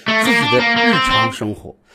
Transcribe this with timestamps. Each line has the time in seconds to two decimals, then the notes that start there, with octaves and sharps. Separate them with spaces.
0.08 A3
0.25 A#3
0.42 D4
0.60 A#3
0.76 A#3
0.93 C4
1.10 C4